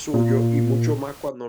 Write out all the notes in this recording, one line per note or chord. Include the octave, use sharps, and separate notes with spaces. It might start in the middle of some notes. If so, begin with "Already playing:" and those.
A#2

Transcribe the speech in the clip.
suyo y mucho más cuando